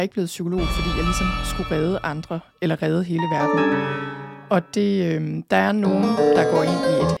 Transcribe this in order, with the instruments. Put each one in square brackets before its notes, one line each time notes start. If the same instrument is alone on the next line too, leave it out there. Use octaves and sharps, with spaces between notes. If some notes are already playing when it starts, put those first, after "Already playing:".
[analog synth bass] E1 [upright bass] A#1 [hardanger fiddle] D5 C#6 [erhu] E6
[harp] A#5
[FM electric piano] C#4 D4 A4 [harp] D5
[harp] G2 G#5 E6
C#3
[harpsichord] A#1
A#3
D3
B2
C#4
F4
C5
E2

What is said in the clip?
ikke blevet psykolog, fordi jeg ligesom skulle redde andre, eller redde hele verden. Og det, øh, der er nogen, der går ind i et